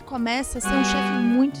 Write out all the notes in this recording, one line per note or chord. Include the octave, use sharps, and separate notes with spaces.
G3 B3 F#4 G#5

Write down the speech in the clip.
começa a ser um chefe muito